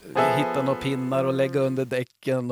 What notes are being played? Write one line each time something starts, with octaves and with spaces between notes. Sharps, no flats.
F3 B3 G#4 A4 E5
F3